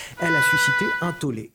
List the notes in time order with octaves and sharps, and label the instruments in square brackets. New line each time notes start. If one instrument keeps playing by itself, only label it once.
[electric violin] B4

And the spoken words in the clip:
elle a suscité un tollé.